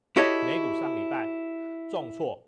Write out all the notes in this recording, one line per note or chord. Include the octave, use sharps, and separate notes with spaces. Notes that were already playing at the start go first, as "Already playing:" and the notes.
E4 F#4 G4 A4 C#5 D#5